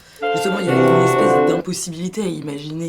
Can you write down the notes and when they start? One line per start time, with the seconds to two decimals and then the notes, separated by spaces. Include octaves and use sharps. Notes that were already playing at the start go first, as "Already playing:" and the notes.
0.21 D4 A4 C5 F5
0.67 C3 E3 D4 F#4
1.16 D3 F4 C5